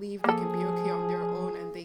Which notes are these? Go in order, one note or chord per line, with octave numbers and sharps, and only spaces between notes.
F3 A#3 G#4 A4